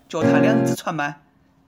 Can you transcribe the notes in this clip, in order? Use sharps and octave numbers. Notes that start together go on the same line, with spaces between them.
C3 F3 A#3 C#4